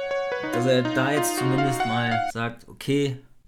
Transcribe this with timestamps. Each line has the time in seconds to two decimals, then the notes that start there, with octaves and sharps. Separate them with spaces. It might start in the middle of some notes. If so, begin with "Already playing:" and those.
Already playing: C#5 F#5
0.11 C#5
0.32 B4
0.43 D#4
0.53 F4
0.85 D#4
1.17 F4
1.38 F#4
1.58 F5
1.80 F#5
2.11 F5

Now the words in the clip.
Dass er da jetzt zumindest mal sagt, okay,